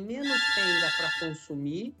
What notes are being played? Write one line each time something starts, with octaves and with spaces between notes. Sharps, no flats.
A5 F6 G#6 A6 B6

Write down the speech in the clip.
menos renda para consumir.